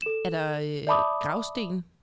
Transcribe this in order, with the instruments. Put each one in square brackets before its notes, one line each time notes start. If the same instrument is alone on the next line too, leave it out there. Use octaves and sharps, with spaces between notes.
[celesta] A4 E7
D5 E5 A5 B5 D6 D#6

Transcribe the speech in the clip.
Er der øh, gravsten